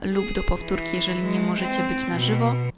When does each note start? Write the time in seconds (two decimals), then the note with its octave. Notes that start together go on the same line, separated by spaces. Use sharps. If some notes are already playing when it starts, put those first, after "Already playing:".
0.13 G#4
0.61 E3
1.25 G#3
1.61 C4
2.12 B2